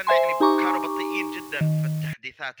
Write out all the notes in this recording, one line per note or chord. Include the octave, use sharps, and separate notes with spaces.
C5 E5 G#5 C6
D#4 G4 G#5 A#5 C#6 D6
D#3